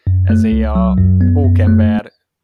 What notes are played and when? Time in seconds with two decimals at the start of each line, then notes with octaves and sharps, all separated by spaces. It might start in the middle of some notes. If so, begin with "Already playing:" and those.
0.07 F#2
0.30 A3
0.52 C#2
0.75 F#3
0.98 F#2
1.21 B3
1.44 F#2
1.67 A3